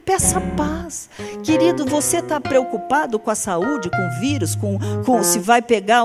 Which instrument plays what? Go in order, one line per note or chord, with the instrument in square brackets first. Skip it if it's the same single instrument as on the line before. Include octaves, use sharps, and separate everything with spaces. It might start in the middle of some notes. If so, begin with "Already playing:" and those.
[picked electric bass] D1 F#3 [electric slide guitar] F3 G#3 C#4
[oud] G#3
C3
B2
F4
[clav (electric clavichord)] A#4 D#5
[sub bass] B2 [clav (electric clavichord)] F5
[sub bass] G#2
[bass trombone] G#3
F3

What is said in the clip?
Peça paz. Querido, você está preocupado com a saúde, com o vírus, com, com se vai pegar